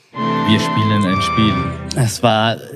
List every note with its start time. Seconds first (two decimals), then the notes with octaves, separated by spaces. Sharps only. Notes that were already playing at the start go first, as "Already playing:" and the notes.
0.16 C3 E3 A3 D4 C6
0.63 C6
1.09 E2 C3 G3 D6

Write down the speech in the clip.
Wir spielen ein Spiel. Es war,